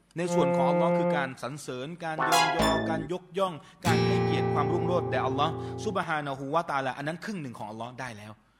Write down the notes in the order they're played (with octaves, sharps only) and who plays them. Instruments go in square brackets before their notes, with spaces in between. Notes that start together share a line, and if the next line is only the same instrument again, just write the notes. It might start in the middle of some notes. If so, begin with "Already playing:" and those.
[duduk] F3
[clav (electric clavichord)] C3 F#4 A4
[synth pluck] F5 G#5 B5
[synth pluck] A1 A6 [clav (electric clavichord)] G#3 A3
[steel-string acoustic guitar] F2 A#2 A3 G4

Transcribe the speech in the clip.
ในส่วนของอัลลอฮ์คือการสรรเสริญ การเยินยอ การยกย่องการให้เกียรติความรุ่งโรจน์แด่อัลลอฮ์ซุบฮานะฮูวาตาละอันนั้นครึ่งหนึ่งของอัลลอฮ์ได้แล้ว